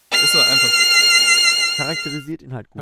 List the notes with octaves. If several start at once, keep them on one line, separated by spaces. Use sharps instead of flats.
F6 C7